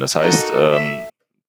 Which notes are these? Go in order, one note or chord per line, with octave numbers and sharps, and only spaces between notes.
A#3 D#4 F#4 A4 D#5
E5